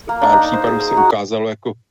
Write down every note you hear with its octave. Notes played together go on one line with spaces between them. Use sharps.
A#3
D4
D#4
C5
G#4
A#5
F#4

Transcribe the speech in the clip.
pár případů se ukázalo jako